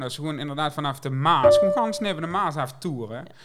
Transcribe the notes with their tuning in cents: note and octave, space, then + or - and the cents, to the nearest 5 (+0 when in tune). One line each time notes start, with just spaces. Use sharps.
D5 +0